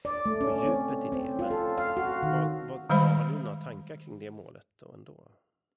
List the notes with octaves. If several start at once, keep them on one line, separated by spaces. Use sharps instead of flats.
D5
A3
C#4
C4
C4
F4
A4
F5
F#4
D#3
D#3 G3 G#3 C5 F5 B5